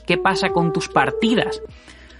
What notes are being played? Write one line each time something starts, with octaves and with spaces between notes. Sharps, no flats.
F#4
G4
A#4
A4